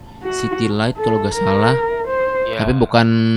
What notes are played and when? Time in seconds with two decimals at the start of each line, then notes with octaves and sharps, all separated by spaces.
0.23 F#4
0.97 A4
1.34 A#4
2.07 C5